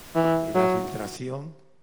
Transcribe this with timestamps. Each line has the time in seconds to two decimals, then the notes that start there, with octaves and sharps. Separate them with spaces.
0.15 E3
0.55 F#3